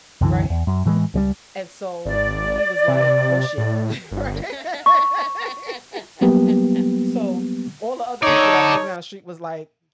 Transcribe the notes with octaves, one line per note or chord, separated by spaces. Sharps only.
C2 F#2 D3 E3
E2
F#2
A2 E3 F3 G#3
C#2 F#3 G3
G#1 D5
C3
A2
G1
C#6
F#3 G3 A#3 B3 G4
D#4 A4 C#5 D5